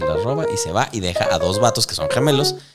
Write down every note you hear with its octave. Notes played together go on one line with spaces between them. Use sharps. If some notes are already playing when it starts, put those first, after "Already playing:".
C5
A#4
G#4
A#4
D#5
C#5
C#5
C5
C#5
C5
A#4
G#4
F#4